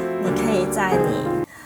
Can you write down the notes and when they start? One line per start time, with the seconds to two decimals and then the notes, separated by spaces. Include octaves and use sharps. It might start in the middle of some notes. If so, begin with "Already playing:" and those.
Already playing: F3 A3 C4 E4 F#4
0.25 D2 D3 G3 A#3
0.92 C2 C3 D#3 G#3 C4 G#4
1.26 F4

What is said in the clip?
你可以在你